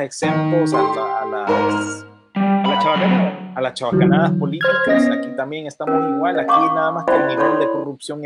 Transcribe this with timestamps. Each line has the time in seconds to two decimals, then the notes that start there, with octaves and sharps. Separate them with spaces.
0.23 D#3
0.72 G4 C6
1.47 G#2 A#4 C5
1.69 F6
2.36 G3
2.66 B5
2.96 D3 F#3
3.92 D3 E3 F#3
4.61 C5 F6 G#6
4.87 B3 C#4 D#5 A#6
5.87 C#4 A#4
6.35 D#5
6.48 F5 A#5 C#6 D6
7.08 E4 C5 D5 E5 B5 C6
7.37 E4 A4 C#5 D5 B5 C6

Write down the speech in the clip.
exentos a, la- a las A la chavacanada. a las chabacanadas políticas. Aquí también estamos igual. Aquí nada más que el nivel de corrupción